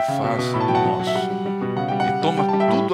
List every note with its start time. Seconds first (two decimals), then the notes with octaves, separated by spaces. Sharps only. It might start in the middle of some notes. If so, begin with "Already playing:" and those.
Already playing: E5 G5
0.08 C#3
0.24 B2
0.38 B2
0.54 A2 B5
0.60 A5
0.68 F#3 G5
0.75 F#5 A5
0.84 F#3
1.00 F#3
1.07 E5
1.15 G3 F#5
1.30 G3
1.46 G3
1.61 B2
1.76 C#3 F#5
1.88 G3 G5
2.00 F#5
2.07 G3
2.22 G3
2.37 G3 G5
2.49 G3 A5
2.60 E5 G5
2.68 A2